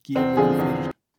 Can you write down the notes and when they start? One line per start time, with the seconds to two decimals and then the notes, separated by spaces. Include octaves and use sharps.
0.15 E2 C4
0.37 D3 F3 G#4
0.59 E2